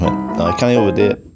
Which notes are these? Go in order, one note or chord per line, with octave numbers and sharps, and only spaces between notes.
C2 D#4 B5
A1 B5
G#5 D6
D#4 C5 G#5
B2 A#4